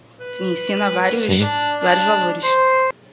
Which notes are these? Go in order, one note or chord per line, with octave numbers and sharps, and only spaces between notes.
B4
D4
D4
C5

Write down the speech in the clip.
Ensina vários, Sim. vários valores.